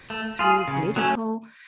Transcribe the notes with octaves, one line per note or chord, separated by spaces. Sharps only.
A3
F4 G#4
C#3
F#3 A3 C#4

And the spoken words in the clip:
through political